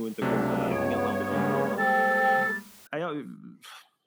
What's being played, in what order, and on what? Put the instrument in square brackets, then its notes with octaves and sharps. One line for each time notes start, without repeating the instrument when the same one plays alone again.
[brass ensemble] C#2 [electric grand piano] C3 F#3 A3 [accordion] D4
[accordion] G2 B3 C#5 [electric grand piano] D7
[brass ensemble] C#3 [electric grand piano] G3 G#3 A#3
[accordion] A4 [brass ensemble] C5 G5 [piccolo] A6